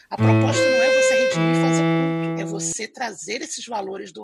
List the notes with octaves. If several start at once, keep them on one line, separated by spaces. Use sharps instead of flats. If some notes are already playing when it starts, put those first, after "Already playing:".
A2
C5
E3